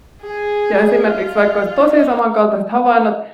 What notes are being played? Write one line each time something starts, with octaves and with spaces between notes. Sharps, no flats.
G#4
F4
D#4